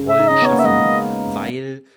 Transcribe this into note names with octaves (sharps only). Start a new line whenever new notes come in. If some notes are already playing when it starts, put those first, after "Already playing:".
Already playing: C#3
E5
D#4
C#4 D#5
B3 C#5
A#3
E5
G#3 D#5